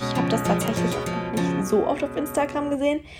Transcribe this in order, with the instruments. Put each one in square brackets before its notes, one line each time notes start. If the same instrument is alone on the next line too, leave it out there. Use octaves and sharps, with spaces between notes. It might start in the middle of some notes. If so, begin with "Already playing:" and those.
Already playing: [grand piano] B2 G#3 C#4
[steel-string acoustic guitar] C#3 F3
F3 G#3
D#3 F#3
F3 G#3
G#3 B3
F3 G#3
C#3 F3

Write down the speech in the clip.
Ich habe das tatsächlich auch noch nicht so oft auf Instagram gesehen.